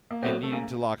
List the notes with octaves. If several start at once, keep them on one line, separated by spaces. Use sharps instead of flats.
A#3
F#3 A3 B3 C4
A3
C#3 A#3